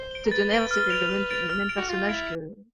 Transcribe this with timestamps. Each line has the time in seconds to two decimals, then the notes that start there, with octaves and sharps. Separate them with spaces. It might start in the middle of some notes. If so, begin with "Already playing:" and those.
Already playing: C5
0.11 D7 G7
0.25 A#4
0.31 B4 A6
0.51 D7 G7
0.71 F6
0.90 A6 D7 F7
1.10 F6
1.30 A6 D7 F7
1.50 F6
1.69 A6 D7 F7
1.77 F#4
1.89 F4 F6
2.09 E4 A6 D7 F7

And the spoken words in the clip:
Teutenèvre, c'était le même, le même personnage que,